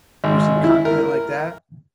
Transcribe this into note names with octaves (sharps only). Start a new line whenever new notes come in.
G#1
E4
A#4